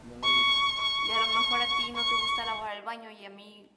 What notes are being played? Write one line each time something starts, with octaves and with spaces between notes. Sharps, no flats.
C#6
C#6
C#6